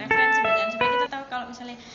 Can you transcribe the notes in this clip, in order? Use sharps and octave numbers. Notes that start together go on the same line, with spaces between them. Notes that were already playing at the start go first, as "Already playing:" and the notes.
A4
E5
B4